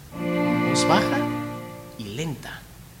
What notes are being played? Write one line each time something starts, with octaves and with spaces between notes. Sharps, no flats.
A#2 F3 D4